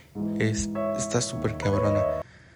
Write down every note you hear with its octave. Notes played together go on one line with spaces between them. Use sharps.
G#2 E3
C#5 E5
D#2 D#3
B4
C#5
D#5
C#5 E5